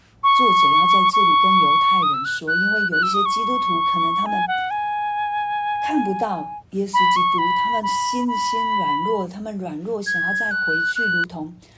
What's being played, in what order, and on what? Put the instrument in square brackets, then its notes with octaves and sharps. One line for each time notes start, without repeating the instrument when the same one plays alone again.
[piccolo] C#6
C#6
D#6
E6
F#6
F#6
F#6
E6
D#6
C#6
G#5
F#5
G#5
B5
C#6
B5
B5
B5
G#6
F#6
F#6